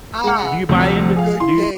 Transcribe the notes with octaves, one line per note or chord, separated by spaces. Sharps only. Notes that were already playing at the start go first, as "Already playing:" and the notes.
G#3 F#5
D2 C3 F3
G#4 F5
E4 C6